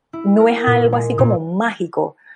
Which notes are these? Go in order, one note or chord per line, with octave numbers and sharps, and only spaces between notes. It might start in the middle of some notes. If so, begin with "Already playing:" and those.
E4
A#4
A#2
G#3
A#2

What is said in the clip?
no es algo así como mágico,